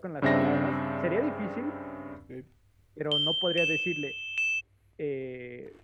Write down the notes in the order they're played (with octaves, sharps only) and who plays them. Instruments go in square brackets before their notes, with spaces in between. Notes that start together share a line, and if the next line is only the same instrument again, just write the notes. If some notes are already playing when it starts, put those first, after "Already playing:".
[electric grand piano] G2 C#3 C4 D4 E5 A#6
[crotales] G7
E7
E7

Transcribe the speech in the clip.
con las palabras. Sería difícil, pero no podría decirle, eh,